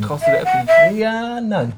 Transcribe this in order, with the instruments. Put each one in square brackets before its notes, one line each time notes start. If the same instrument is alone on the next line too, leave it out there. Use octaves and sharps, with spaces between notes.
[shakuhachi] E5
F#5
E5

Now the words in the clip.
Vertraust du der App nicht? Ja, nein.